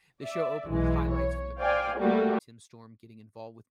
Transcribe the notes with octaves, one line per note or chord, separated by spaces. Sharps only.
D5 E5
B1 E3 G#3
C#5
C5 D5 F5 G5 G#5
G3 A3 A#3 F#4 A4